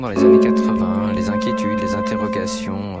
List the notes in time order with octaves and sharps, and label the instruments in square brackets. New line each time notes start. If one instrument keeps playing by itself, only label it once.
[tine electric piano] G#3 A3 C#5 [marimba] C#4 [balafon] F#4 [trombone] C5